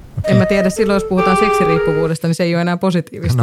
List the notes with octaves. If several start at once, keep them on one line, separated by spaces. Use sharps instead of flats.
D#5
A4
G4 A4
G#4
A#4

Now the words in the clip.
Okay. En mä tiedä, silloin jos puhutaan seksiriippuvuudesta, niin se ei ole enää positiivista.